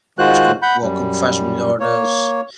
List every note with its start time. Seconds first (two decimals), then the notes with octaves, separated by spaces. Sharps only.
0.18 D#3 G#3 F4 F#4 C5 F#6
0.62 F#5 B5 G6
0.82 F#2 G3
1.80 A#3 C#5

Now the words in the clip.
acho que é o que coloca o que faz melhor as,